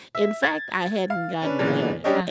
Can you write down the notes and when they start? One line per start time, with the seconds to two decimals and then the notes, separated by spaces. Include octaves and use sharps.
0.15 E5
0.43 G#6 A6
1.10 F5
1.42 C#4 D4 B4
1.59 A#2 D3 E3 F#3 G#3 B3
2.04 G3 C#4 D4 G4 C#5 D#5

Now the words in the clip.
In fact, I hadn't gotten married. Uh-huh.